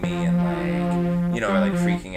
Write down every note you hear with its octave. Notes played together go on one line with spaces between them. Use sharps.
F3
G3
F3